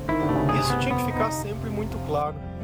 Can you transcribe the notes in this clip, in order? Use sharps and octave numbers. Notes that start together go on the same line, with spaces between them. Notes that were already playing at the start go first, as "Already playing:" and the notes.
Already playing: D3
D#3 E4
D3
C3 A3
C#3
C3 G#4
B3
B3
D#4